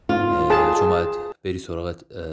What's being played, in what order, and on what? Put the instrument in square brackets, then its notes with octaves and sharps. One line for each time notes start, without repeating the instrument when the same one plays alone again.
[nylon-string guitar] F4
[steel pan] G#4 A5